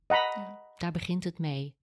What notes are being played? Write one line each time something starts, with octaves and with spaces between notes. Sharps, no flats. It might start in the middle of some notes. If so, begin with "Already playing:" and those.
D#5 F#5 A#5 B5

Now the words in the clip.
Ja. Daar begint het mee.